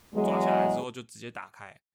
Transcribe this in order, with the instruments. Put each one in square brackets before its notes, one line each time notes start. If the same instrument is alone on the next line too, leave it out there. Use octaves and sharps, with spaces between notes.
[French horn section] E2 F#3 G#3